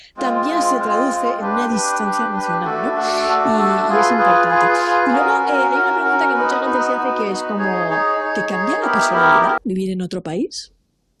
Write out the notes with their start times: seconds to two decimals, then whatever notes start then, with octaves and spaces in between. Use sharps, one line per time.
0.17 G#3 C4 F4
0.48 G#3 C4 F4
0.79 G#3 C4 F4
1.10 G#3 C4 F4
1.41 D4 G4 B4
1.71 D4 G4 B4
2.02 D4 G4 B4
2.33 D4 G4 B4
2.64 A3 D4 F#4 A4
2.95 A3 D4 F#4 A4
3.26 A3 D4 F#4 A4
3.57 A3 D4 F#4 A4
3.88 F4 G#4 B4
4.19 F4 G#4 B4
4.50 F4 G#4 B4
4.80 F4 G#4 B4
5.11 C#4 F#4 A#4
5.43 C#4 F#4 A#4
5.73 C#4 F#4 A#4
6.04 C#4 F#4 A#4
6.35 B3 D#4 F#4 B4
6.66 B3 D#4 F#4 B4
6.97 B3 D#4 F#4 B4
7.28 B3 D#4 F#4 B4
7.59 D#4 G#4 C#5
7.90 D#4 G#4 C#5
8.20 D#4 G#4 C#5
8.51 D#4 G#4 C#5
8.82 B3 E4 G4 A#4
9.13 B3 E4 G4 A#4